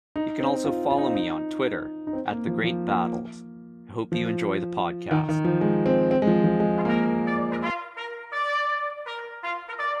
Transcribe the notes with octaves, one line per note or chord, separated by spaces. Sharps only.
D#4
C4
F4
F4
D#4
C4
D#4
D#4
C4
A#3
F3
F3
A#3
F3
D#3
D#3
F3
G#3
C4
C4
G#3
F3
F3
G#3
A#3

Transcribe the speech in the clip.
You can also follow me on Twitter at The Great Battles. I hope you enjoy the podcast.